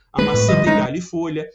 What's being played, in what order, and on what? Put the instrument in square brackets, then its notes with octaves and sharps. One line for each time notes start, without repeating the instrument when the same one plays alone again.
[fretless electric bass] G#3 A#3 [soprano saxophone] B4
[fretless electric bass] A2
[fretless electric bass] D3 F3 G3 [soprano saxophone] D#5
[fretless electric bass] G#3 C#4 [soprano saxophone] D#4